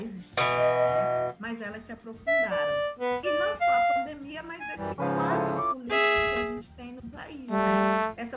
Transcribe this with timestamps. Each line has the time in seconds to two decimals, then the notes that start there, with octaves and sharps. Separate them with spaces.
0.38 B2 E3
0.55 D#5
2.27 E5
2.51 D5
2.99 B3
3.25 D5
3.61 F5
4.60 G#5
4.77 F#2 E3 G3
4.98 G#2 C#3 F3 C#4 B4 F5
5.30 E4 F4 A4
5.56 C#6 D6
5.90 G#4 E5
7.51 G3 A3